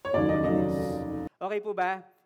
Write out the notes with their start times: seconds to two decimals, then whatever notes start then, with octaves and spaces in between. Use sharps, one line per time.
0.05 C#5
0.13 F1 D#2 C#3 F#3 D5
0.29 D#5
0.44 F1 D#2 C#3 F#3 D#5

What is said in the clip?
holiness. Okay po ba?